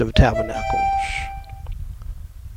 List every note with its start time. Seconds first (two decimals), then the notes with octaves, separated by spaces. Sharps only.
0.14 D#5
0.33 E5
0.54 G5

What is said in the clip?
of Tabernacles,